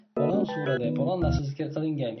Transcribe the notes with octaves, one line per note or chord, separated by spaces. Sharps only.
A#3 F#4 A4 B4 D#5 E5
G3 A#3 C#4 F#4
B4 G5 A5
G4 B4 E5 F#6 G#6
D#3 B3
D2 B2 E3 F5